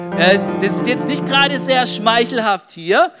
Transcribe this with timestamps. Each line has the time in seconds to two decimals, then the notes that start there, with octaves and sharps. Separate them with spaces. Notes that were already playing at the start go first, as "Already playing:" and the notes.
Already playing: F3
0.12 G3
0.34 F3
0.41 D#3
0.48 F3
0.63 D#3
0.78 D3
1.00 F3
1.22 F3